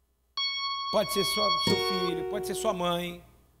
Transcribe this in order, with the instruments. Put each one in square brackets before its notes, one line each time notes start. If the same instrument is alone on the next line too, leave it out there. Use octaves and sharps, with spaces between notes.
[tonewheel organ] C#6
[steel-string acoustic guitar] F#4 A#4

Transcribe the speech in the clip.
pode ser sua, seu filho, pode ser sua mãe,